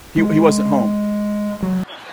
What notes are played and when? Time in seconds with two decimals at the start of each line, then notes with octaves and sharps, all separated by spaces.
0.17 G#3
1.63 F#3